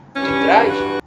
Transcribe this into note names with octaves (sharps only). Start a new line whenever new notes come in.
G2 E3 C#4
F#4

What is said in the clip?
de trás